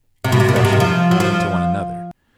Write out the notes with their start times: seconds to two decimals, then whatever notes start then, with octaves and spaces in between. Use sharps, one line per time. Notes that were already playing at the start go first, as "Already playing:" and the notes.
0.24 C3
0.32 B2
0.40 C3
0.49 A#2
0.56 B2
0.65 C3
0.72 D#3
0.80 F3
1.11 F#3
1.20 F3